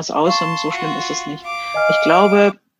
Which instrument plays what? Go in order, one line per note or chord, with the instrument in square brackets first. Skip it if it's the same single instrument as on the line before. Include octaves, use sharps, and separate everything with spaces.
[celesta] F5 C#6 [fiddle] A5 C6
[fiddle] F4 F#4
F5 D6
[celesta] D#5 G#5 F6